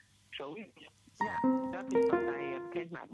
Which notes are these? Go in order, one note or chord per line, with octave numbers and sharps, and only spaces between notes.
A#5
C4
A#4
F4